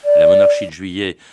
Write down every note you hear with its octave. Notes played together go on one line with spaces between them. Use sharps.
D5